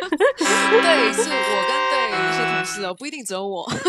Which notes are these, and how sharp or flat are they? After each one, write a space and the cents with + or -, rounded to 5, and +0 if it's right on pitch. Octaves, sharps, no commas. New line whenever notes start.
G3 +0 C#4 -45 E4 +0
G4 -35 C5 +0 A#5 +5
E3 -10 F#4 +0 E6 +0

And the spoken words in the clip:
对，是我跟对一些同事哦，不一定只有我，